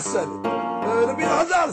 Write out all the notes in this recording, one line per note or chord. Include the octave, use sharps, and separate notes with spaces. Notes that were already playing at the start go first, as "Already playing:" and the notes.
G2
F3 A#3 C#4
G2
F3 A#3 C#4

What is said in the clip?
said it. Uh, Rabbi Hazar